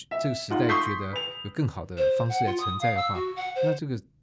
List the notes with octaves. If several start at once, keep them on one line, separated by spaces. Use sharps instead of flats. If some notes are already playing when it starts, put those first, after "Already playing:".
E5
D#4 F4 F#5 C6
C6 C#6 D#6 G6 B6 C7
B4 F7
C5
F#5
F4
D#6
F5
E6
F#4
F#5
C5